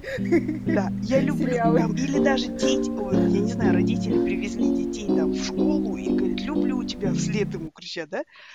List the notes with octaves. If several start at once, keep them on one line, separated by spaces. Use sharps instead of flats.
A#2 G3 B3
A#2 G3 B3
E3 G3 A#3 D#4
E3 G3 A#3 D#4
A#3 D4 G4 C5
A#3 D4 G4 C5
A2 F#3 A3 C#4 F4
A2 F#3 A3 C#4 F4
A#3 C#4 F4
A#3 C#4 F4
G3 C4 D#4 F#4
G3 C4 D#4 F#4
G3 B3 D4 F4
G3 B3 D4 F4
D3 F3 G#3 B3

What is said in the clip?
Да, я люблю там, или даже дети, ой, я не знаю, родители привезли детей там в школу и говорят, люблю тебя, вслед ему кричат, да?